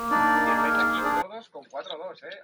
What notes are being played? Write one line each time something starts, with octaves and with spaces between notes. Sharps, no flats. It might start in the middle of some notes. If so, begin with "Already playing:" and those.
Already playing: A#3
D4 D#4 D5
A#3
G#4
A#4
G#4
C5
D4 G#4 D5